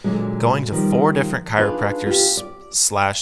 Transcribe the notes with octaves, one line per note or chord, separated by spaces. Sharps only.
A#2 D3 F#3 G#3
D#3 F3 G3
D4 D#4 F4 G#4 B4
F4 G4
D5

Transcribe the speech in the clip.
going to four different chiropractors slash